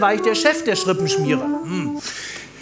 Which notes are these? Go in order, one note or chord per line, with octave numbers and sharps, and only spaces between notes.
E4
F#4
E4
G4
F#4
G4
G4
C4
D4
E4
D4